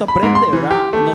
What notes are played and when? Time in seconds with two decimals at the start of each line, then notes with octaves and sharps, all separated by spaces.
0.08 B5
0.23 G#2
0.35 C6
0.53 E3
0.71 G4
0.93 A3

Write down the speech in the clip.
aprende, ¿verdad? No